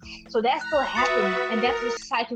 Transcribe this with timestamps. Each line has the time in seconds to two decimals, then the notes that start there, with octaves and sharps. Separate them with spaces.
0.61 A#5 F#6
0.95 F#4 B4 E5 D#6 A6 C#7
1.49 A#4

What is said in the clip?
so that still happens and that's the society